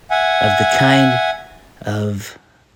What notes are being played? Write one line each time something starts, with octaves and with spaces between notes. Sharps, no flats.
E5 F#5 G#5